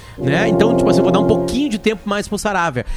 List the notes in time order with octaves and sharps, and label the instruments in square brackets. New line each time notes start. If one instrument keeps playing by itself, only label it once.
[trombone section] F2 C3 C#4 F4 A#4